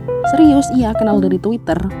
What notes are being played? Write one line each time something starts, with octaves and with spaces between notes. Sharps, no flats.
B4
F5
E5
C#4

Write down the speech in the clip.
serius iya kenal dari twitter.